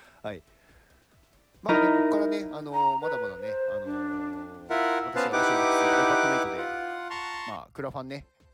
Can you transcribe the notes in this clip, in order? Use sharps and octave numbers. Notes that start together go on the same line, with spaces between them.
D#4 E4 A#4 A#5
A#5
B4
C5
D4
E4 F4 A#4 E5 F#5
B3 C#4 B4 C5 F5 A5
D#4 E4 G4 B4 F#5 D6
F4 F#5
A5 A#5 C6 C#6